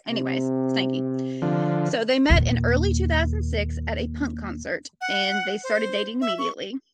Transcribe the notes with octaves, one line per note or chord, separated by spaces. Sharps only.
C3
D3 F3
D#2 A#2
F#5
C5
E5
C#6